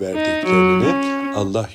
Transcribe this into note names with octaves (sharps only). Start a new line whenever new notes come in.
D#4
F#3
C#4